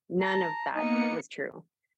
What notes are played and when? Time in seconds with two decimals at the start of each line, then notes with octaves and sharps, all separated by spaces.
0.20 A5 A#5
0.74 A#3 B3 D#4 C#7